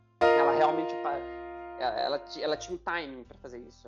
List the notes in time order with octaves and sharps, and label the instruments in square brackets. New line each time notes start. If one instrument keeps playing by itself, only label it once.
[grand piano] F4 A#4 D#5 F5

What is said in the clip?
ela realmente, ela, ela tinha um timing para fazer isso.